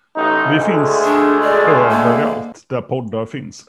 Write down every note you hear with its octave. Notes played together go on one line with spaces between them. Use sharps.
A1 D#4
D2 G#3
D4
D5
A#3